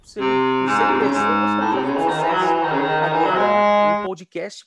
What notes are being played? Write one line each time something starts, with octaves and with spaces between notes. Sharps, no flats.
C3
G#2
G#2
C3
C#3
G#2
A2
C3
C#3
E3
D#3
E3
F#3
E3
E3
D#3
C#3
D#3
D#3
E3
F#3
G#3